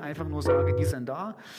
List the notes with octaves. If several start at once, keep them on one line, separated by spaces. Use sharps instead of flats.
F2
F#2 E4 G#4 B4
G#2